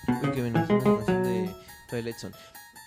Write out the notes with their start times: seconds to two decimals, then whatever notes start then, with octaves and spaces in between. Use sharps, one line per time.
0.08 B2
0.24 C#3
0.55 E3
0.70 G#3
0.86 G#3
1.08 F#3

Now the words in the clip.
Uy, que viene sonando la canción de Twilight Zone.